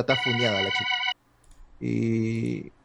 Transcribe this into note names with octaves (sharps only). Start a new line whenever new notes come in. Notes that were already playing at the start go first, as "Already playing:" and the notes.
F#5 B5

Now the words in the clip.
está funeada la chica. Y